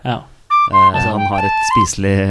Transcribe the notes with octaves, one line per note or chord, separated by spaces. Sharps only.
D6
C6
A5
G5
G5
A5
C6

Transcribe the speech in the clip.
Ja. Eh, Altså- han har et spiselig